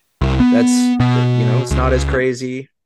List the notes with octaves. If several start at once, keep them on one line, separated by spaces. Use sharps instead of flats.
C2
B3
B2
C#2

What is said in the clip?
That's you know, it's not as crazy.